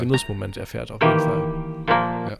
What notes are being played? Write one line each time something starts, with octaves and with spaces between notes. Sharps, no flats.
A#5
D#3 E3 A#3 G4
A#2 F3 A#3